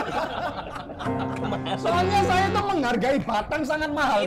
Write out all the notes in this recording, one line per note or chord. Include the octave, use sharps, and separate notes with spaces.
G2 C3 A#3
F#2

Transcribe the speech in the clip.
Soalnya saya itu menghargai batang sangat mahal.